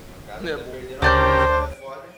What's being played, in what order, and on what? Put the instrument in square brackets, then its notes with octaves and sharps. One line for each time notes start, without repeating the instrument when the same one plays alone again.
[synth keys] D2 [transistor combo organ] C#3 G4 A#4 [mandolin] D4 D5 G6 [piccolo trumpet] C5